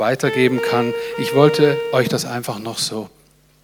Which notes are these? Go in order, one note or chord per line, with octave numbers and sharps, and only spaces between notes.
A4
A#4
A#4